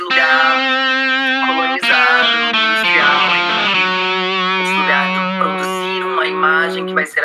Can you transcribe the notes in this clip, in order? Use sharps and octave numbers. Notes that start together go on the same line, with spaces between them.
C4
A#3
B3
A#3
A3
F3
G#3
G3
F#3
F3
A3
G#3
G3
F#3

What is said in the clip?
lugar colonizado, industrial e, e esse lugar do produzir uma imagem que vai ser